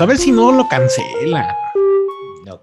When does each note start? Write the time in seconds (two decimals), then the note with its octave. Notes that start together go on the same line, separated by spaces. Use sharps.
0.18 F4
0.49 A5
0.78 C5
0.99 A#5
1.14 A#4
1.33 G#5
1.75 G4
2.08 C#6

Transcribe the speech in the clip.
A ver si no lo cancelan. No